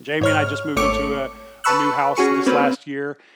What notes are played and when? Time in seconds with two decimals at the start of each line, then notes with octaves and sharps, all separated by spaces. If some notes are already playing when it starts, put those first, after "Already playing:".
0.21 G#2 C#5 F6
0.76 G#1 A3 C#5 D6 C#7
1.64 B4 A5 B5 C#6 E6 F#6
2.17 C#4 F#4 G#4 C#6
2.46 A#3 C4 C#4 B4